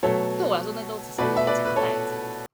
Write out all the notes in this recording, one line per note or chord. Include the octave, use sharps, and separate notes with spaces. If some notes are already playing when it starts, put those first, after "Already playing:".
B2 F#3 A3 A4 C#5
B2 A3 B4 D5
E5
B4 D5
B4
A4 C#5